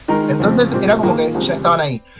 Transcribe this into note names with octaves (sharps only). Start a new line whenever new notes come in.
D#3 G#3 D#4 A#4
F2 C#3 F3 C4
A#2 G#3 C4 G4
D#3 A#3 F4 G#4
C#2 C#3 G3 C4
G4